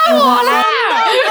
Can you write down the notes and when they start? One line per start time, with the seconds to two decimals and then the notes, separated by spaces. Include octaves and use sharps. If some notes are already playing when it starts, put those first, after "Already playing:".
0.08 B3
0.16 A3
0.22 B3
0.38 B3